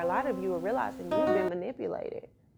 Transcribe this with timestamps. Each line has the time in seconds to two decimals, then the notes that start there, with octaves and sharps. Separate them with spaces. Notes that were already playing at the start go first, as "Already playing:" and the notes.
Already playing: C4
1.11 D#4
1.27 F#4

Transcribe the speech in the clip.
A lot of you are realizing you've been manipulated.